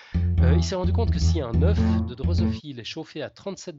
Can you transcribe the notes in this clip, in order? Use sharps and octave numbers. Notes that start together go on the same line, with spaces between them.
F2
E2
F2
E2
F2
E2
E2 G2
F2 A2
F2
A2